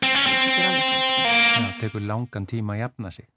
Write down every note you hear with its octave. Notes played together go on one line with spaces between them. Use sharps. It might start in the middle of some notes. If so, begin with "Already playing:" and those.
C4
C#4
C4
A#3